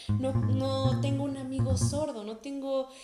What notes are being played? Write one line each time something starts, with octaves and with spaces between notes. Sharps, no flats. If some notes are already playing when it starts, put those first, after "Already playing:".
G#2
A#2
G#2
B2
A#2
A#2
F#2
A#2